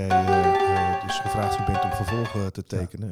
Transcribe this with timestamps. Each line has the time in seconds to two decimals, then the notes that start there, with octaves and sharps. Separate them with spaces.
0.10 C#5 F#5
0.28 G4 G5
0.44 G4
0.55 A5
0.60 G4
0.76 C#5 A5
0.93 C#5
1.09 C#5 G5
1.26 G4
1.42 G4 F#5
1.58 G4
1.74 C#5 F#5
1.91 C#5
2.08 C#5 A5
2.24 C#5 C#6